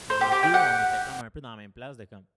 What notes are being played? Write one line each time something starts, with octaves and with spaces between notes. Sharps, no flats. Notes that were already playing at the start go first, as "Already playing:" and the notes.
C5
G4
G4
G5
F#5